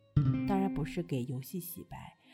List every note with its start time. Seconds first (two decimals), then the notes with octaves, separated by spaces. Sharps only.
0.16 D3
0.25 C3
0.34 C4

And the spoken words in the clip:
当然不是给游戏洗白，